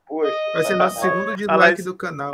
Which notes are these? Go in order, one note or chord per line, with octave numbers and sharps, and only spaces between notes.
D#5
C#5